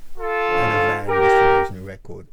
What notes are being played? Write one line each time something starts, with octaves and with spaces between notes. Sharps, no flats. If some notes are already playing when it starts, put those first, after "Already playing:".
F4 A4
D3 F3 C#4
G4 A#4